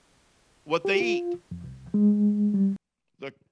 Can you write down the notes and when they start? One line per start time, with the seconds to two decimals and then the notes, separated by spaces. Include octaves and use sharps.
0.85 G4
1.00 F4
1.51 F2
1.64 C2
1.94 G#3
2.54 G3